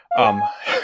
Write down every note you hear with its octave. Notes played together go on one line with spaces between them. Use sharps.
F5
B4
G#5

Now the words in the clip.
Um,